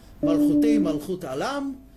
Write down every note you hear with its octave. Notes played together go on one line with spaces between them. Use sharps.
D4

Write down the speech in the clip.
מלכותי מלכות עולם,